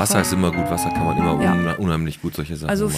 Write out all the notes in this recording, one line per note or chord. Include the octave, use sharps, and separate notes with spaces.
B2 F#3
C2 G2 C7
F2 G#5
B1 E2 G#2 A#3
G3 A3 B3 C4 A#5 E6 C7
F2 A#3 D5